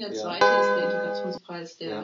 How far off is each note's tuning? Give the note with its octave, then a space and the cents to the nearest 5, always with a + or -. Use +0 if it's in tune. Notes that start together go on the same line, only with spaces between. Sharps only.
G#3 -40 G#4 -25 B4 +40